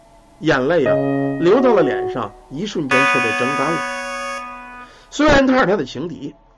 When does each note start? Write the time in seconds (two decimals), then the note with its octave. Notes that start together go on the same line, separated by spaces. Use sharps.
0.86 C#3 D#5
1.50 F#4
2.91 B3 C#5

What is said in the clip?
眼泪呀流到了脸上，一瞬间却被蒸干了。虽然他是他的情敌，